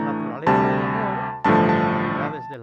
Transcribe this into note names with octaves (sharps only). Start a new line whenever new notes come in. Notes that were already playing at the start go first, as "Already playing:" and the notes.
Already playing: A2 E3 A3 D4 A#5
D2 C3 G3 A5
A1 G2 D3 F3 A3 A5
A5